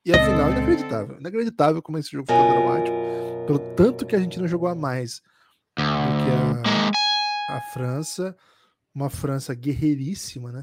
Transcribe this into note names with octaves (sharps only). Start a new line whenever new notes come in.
C#2 A#2 D3 C4 A4 D#5
F#2 B2 F4 A#4 G#5
D2
G#3 A#3
G#5